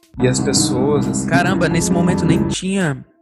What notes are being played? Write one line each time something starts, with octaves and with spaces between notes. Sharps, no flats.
C2 C3
G#1 G#2
G2
G#1 G#2
G#1 G#2
C2 C3
C#3
E3
C#2 C#3
F2 F3
G#3
G2 G3
F2 F3
E3
C#2 C#3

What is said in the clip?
E as pessoas, assim. Caramba, nesse momento nem tinha.